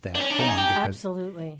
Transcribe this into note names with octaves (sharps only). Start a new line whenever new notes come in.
D4
C#4
D4
D#4
G#4
G4